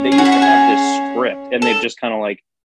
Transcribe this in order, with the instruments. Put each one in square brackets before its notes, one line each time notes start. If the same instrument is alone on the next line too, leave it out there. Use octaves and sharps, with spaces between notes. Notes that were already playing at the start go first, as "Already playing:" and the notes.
Already playing: [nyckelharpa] C#4
[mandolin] G#4
F#4
E4
F#4
G#4
A4